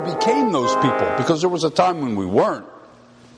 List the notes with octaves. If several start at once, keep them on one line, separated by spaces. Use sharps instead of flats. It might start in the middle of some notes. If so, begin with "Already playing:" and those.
Already playing: E2 C3 D#3
A4
C3 D#3 G#3 C4 C5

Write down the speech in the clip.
became those people, because there was a time when we weren't.